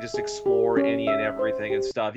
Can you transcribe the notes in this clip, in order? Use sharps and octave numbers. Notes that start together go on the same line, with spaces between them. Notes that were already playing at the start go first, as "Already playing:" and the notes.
Already playing: E5
G#4
G4
C#4
E5
C5
G4